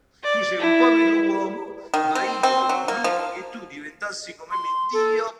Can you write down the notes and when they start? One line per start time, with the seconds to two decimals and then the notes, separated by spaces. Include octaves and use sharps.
0.24 D5
0.60 E4
1.94 D#3
2.15 C4
2.43 C4
2.69 F#3
2.88 A#3
3.04 F3
4.51 C6
4.93 A4